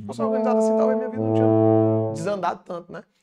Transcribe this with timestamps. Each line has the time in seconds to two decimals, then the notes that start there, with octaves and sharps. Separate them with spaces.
0.19 A3
1.17 A2